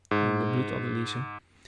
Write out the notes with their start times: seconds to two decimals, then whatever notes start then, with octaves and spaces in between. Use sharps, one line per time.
0.11 G#2